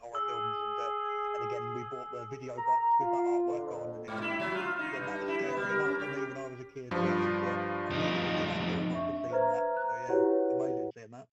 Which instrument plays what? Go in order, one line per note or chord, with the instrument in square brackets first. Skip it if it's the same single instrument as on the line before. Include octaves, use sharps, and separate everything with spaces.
[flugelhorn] G#4 [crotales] E6
[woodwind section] A#5
F4
D3
F2
[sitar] G#2
E4
F#3
F4
D#4
G2
E4
B3
G3
A#4
C#4
G4
[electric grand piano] G2 F3
[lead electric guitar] F2 D#4
[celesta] D4 E5 C#6
B4 C5 E5 A#5 F6 G#6
A#5 F#6
E4 F#4 G4 B4 C#5 F#5